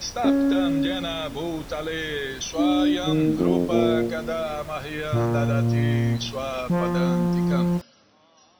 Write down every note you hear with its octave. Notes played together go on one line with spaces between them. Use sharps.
C#4
D4
D#3
F2
A#2
A#2
F3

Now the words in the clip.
Staptam Jena Bhutale Swayam Rupa Kadamahyam Dadati Swapadantikam.